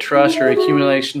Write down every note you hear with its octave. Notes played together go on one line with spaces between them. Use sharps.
D#4
E4
E5
G#4
F#4